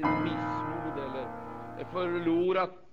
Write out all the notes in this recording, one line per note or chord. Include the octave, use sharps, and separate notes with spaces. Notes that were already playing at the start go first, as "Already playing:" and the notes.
F1 A#2 D#3 B5 C7